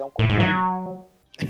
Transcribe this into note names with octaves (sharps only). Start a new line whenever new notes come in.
A2
G#2
F#3